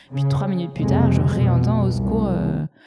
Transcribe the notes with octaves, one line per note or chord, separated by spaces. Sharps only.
C#3
F#1 C2 F2 C3 G#3
F2 B2
C2